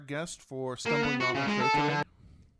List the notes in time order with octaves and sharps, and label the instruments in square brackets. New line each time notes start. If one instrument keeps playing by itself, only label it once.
[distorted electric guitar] A#3
B3
F#4
C#3
G#3
A4
D3
D3